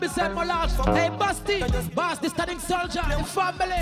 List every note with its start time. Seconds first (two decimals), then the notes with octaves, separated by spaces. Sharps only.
0.21 G3
0.87 G#2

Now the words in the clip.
beside my large. Hey, Basti, Basti, standing soldier, the family.